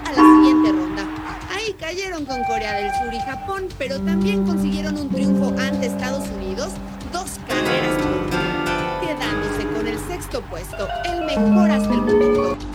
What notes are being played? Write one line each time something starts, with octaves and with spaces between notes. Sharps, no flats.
D#4 G4 B5 C#6
G5
G3
G3 C#4 C5
C3 G#3 C4 D#4 F#4
F2 D3 B3 F5 B5
G2 F#5
F3 B3 D4 G4 F5
B4 E5 F#5 G5 A5
G2 D#3 G#4
E5
F5
F5
D#5
G#3
D#5
D6
A#3
G#4
C#5
C#6